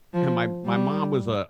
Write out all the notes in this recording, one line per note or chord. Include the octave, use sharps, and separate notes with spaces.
F3
G3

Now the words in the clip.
and my my mom was a,